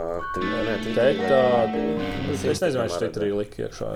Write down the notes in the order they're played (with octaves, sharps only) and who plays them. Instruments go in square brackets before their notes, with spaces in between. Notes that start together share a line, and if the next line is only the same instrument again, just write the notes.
[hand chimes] C#6 F#6 G6
[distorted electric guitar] A3 [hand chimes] D#4 A6
[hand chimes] A#4 F#5 A#6
D4 A#4 D5
[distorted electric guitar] F#2 G3 [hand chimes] C4 C#4 C6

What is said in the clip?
twi nē, Twitterī Teta. Es, es nezinu, vai Twitterī lika iekšā.